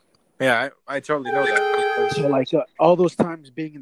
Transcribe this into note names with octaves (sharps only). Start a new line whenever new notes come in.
G#4 A4 G5